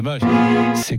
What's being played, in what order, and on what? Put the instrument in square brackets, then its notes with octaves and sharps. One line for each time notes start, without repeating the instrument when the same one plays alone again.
[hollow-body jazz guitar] A#2 [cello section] F3 B3 F4 G#4